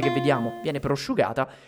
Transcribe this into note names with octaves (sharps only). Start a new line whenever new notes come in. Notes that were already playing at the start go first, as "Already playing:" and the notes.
F4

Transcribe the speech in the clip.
che vediamo viene prosciugata,